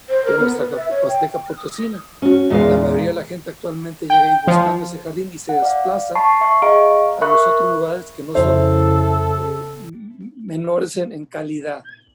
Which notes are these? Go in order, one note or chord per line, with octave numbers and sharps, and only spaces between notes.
C5
A#4
B3
B4
E5
C#5
G5
C#4 F#4
E2 A#2 G#3 A#3 B3 F5
G5
F3
F#5
D5 F5
A5 B5 C#6 C7
E5 C#6
G#4 D#5 F5 A#5 C#6 D7
A#4 E5 B5 C#6 F#6
F2 C#3 E4 A4 C5 E5